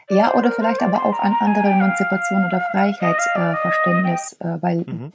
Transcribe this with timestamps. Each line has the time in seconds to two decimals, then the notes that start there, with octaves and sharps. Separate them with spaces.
0.09 D5
0.27 C5
0.43 A#4
0.61 C5
0.79 D5
0.96 C6
1.13 A#5
1.30 A#5
1.47 G#5
1.64 G5
1.81 F5
3.01 D#5
3.19 F5
3.36 D5
3.53 D#5
4.04 G5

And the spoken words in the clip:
Ja, oder vielleicht aber auch ein anderes Emanzipation oder Freiheitsverständnis, äh, weil mhm.